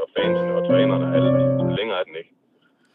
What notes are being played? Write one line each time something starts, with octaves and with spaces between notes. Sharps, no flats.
B4
F3 C5
C3 C#5
C3 C#5
D5
C#5
F3